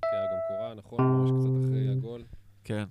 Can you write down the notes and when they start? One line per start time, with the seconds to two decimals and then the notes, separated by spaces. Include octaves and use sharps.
0.03 E5
0.99 C3